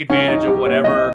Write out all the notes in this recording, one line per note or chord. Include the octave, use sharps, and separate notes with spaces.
C#2 C#4
C2 D#4
G3 G4
A#2 C#5
C2 D#5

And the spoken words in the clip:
advantage of whatever